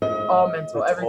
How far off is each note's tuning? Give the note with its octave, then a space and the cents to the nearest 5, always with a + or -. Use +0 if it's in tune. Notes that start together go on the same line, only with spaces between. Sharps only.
D#5 +35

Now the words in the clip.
It's all mental. It's Everything.